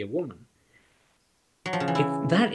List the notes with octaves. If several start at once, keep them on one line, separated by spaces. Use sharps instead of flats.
F#3
F3
C#3
E3
E4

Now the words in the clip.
a woman, it, that